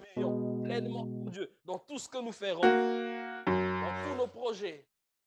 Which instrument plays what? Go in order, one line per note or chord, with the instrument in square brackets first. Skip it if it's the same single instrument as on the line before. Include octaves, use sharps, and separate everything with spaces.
[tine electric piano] B2 G#3
[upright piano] A#3 F#4
F#2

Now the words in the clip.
vivions pleinement pour Dieu, dans tout ce que nous ferons, dans tous nos projets,